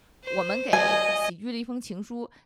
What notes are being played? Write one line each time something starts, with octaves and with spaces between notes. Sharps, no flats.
C5
D#5 G#5